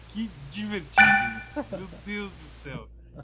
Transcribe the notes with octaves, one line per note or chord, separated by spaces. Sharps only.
G5 F#6 A6 D7